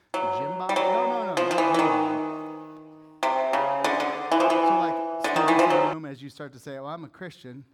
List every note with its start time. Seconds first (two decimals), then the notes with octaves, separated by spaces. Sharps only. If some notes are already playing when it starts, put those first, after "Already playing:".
0.14 F#3
0.69 G3
0.76 F#3
1.37 F3
1.51 F3
1.58 E3
1.74 E3
1.79 D#3
3.23 C3
3.53 C#3
3.84 D3
4.00 D3
4.32 E3
4.40 F3
4.50 E3
5.24 D3
5.36 D#3
5.48 E3
5.59 F3
5.70 F#3